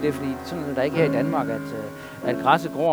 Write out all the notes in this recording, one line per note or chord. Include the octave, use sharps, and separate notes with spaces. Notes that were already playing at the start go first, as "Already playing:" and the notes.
Already playing: E2 C#3 F#3 A3 C4
D#3 G#3 C#4
F3 A3 C#4